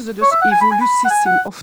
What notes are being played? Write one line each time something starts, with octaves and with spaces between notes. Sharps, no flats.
C#5
E5
F#5
G#5
B5
G#5
B5
F#5
G#5
F#5